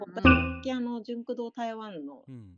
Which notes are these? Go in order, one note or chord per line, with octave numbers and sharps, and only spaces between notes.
E2 C4 D6 F#6 D#7 E7